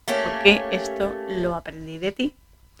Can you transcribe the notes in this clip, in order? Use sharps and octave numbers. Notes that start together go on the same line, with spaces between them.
A3 A#3 C#4 G4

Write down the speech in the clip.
porque esto lo aprendí de ti